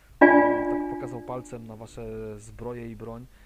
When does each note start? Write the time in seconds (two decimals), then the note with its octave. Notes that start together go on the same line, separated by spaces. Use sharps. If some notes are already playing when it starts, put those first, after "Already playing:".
0.21 D4 F4 D5 G#5